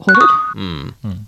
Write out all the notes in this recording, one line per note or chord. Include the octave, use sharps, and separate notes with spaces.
F#6
C#6
D#6